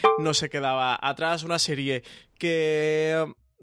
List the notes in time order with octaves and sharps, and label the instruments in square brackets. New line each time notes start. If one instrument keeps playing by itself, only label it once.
[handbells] A4 G5 C6 D6